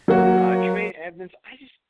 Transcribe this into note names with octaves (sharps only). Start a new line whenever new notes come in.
F#3 A#3 F#4